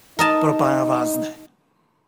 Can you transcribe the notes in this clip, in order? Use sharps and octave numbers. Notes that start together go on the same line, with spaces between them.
D#4 A#4 D#5 A5